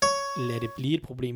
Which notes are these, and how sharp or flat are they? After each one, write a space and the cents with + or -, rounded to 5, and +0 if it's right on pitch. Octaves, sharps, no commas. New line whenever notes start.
C#5 +10